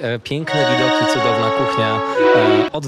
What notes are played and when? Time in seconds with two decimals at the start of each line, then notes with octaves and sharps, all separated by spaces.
0.45 D#4 C#5 F#5 A#6
1.16 C#4 A4 C#5 C#6
2.15 D#4 E4 F#4 B4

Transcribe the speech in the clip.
e, piękne widoki, cudowna kuchnia, od